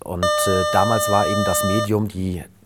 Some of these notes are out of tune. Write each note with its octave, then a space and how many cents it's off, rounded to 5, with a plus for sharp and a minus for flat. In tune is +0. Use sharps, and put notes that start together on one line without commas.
D5 +40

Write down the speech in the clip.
Und äh, damals war eben das Medium die